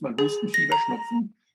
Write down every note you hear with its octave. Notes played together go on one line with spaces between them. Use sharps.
G#4
A#6
A#5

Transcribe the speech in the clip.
man Husten, Fieber, Schnupfen